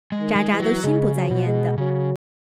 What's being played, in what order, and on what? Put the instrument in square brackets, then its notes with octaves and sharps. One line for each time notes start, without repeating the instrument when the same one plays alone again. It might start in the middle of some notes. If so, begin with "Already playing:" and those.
[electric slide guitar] G#3
[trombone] D#3
[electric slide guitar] G#3
[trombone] E3
[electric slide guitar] F#3
[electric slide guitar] C#3 [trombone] G#3
[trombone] F#3
[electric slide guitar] B2
[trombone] G#3
[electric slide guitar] C#3 [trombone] F#3